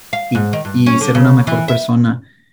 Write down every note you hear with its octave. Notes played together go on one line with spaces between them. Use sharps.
F5
G#2
D#3
G2
C#4
D3
C#3
E3
E5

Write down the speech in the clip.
y, y ser una mejor persona.